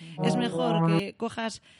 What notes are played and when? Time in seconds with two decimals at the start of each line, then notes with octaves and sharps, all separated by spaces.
0.17 D#3 F#3
0.51 E3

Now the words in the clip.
Es mejor que cojas